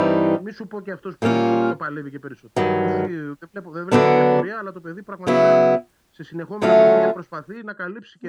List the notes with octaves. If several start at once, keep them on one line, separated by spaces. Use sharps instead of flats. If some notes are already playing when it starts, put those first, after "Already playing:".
Already playing: G2 E3 G3 C4 D#4
A#2 G3 A#3 C#4 F4
G2 D#3 F#3
D3 F#3 B3 D4
C#3 F#3 B3 E4
D3 F#3 A3 C#4 F4